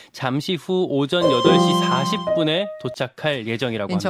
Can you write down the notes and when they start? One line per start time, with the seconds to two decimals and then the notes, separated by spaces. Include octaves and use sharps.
1.21 C5 C#5 C6
1.44 F3 G3 G4
2.27 D#5